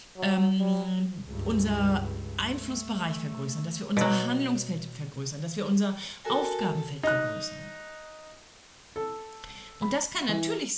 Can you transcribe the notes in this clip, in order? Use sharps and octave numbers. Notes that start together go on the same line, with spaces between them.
F#3
G3
C#2 G2
A3
B2 F#3
F#4 A4 A#4 G#5
D#4 F#6
A4
B5
E3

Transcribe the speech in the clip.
ähm, unser Einflussbereich vergrößern, dass wir unser Handlungsfeld vergrößern, dass wir unser Aufgabenfeld vergrößern. Und das kann natürlich